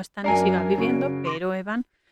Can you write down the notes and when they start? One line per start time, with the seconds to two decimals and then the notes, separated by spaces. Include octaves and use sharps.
0.24 F#2 D4 A#4 G#5 C7
0.78 C#3 F#4 D7
1.25 C6 D6 A#6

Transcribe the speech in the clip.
están y siga viviendo, pero Evan